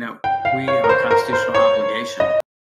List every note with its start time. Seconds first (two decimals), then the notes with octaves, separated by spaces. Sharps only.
0.24 G5
0.45 F5
0.68 C#5
0.84 A#4
0.89 C5
1.11 A#4
1.33 C5
1.54 C#5
2.20 D#5